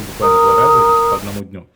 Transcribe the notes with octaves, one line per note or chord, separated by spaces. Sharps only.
A#4 A#5 D#6